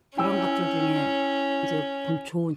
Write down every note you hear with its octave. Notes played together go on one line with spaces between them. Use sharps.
C#4 E4 G5 E6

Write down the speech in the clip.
그런 것들 중에 이제 골 좋은